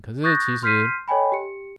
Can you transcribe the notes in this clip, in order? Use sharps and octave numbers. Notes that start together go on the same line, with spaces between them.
C#6 D#6 F#6 G6 A6 A#6
C6 F6 G6 B6 C7 D#7
A4 C#5 D#5 G5 G#5 B5
G4 C#7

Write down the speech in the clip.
可是其实，